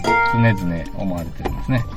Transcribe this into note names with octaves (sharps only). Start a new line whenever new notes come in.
A#4 F5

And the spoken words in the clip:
常々思われてるんですね。